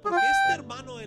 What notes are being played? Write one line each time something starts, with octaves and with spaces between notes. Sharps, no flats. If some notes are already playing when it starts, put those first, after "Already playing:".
G#4
F4
G5